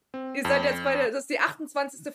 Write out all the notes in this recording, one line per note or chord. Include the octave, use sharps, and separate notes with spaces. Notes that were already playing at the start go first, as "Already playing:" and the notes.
C4
F2